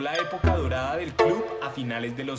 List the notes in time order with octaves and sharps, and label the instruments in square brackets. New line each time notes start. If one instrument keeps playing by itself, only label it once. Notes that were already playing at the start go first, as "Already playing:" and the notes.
[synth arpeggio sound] D5 G6
E2 E4
F4 A4 C#5 E5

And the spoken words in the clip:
la época dorada del club a finales de los